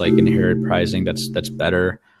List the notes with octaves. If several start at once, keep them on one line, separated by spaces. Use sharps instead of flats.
C3 A3 D#4 E4 F#4 G4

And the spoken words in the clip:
like inherent prizing that's that's better